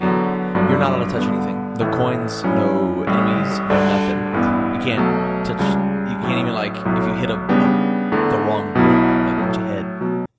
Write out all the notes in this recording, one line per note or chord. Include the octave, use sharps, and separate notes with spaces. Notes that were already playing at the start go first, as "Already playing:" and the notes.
Already playing: E2 D3 F#3 B3
G1 G2 F#3 A3 D4
G2 D3 G3 B3
A1 A2 E3 A3
G2 F#3 C#4 E4
A1 A2 G3
D2 D3 G3 D4
A1 G2 E3 B3
B1 B2 F#3 A3
C#2 C#3 G3
A1 A2 F#3 A3
B1 A2 F#3
C#3 G3 B3 D4 G4
E2 D3 A3
B1 B2 F#3 B3 E4
A2 F#3 A3
B2 F#3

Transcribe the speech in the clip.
game. You're not allowed to touch anything. No coins, no enemies, Oh, no nothing. shit. You can't touch. You can't even like if you hit a, a the wrong brick, like with your head,